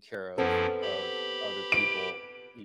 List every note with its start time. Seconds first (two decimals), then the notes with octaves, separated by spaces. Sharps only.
0.38 F#2 F3 B3 C4 E4 A4
0.82 G4 B5
1.72 D7